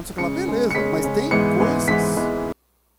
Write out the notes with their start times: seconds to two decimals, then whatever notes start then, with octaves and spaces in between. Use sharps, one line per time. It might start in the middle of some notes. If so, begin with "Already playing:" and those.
0.18 C#3 G#3 C#4 C#7
0.47 C#3 G#3 C#4
0.71 C#7
0.75 C#3 G#3 C#4 B6
1.03 C#3 G#3 C#4
1.31 G#2 E3 G#3 B3 C#7
1.60 G#2 E3 G#3 B3
1.88 G#2 E3 G#3 B3 B6
2.16 G#2 E3 G#3 B3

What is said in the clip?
Não sei o que lá. Beleza. Mas tem coisas